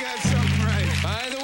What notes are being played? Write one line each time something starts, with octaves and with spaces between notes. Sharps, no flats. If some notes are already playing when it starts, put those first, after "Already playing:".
F2 C#3 G3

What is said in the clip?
got something right. By the